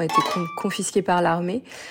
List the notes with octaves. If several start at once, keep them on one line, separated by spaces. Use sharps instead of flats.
A5
C#6
B5
D#5
D6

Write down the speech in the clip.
été confisqués par l'armée.